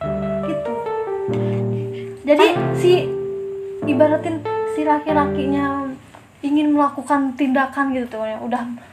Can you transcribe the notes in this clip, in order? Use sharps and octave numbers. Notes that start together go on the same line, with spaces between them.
D2 D3 G3 E5
E5
D5
A#4
A4
G4
A#2 G3 A#3 D4
F4
C3 E3 A3 G4
A2 F3 A3 D4
A4
F2 D3 G3 D4 G4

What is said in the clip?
Gitu. Jadi si ibaratin si laki-lakinya ingin melakukan tindakan gitu tuh yang udah